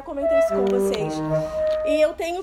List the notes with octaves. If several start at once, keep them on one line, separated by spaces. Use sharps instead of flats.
E5
G3
D#3
D#5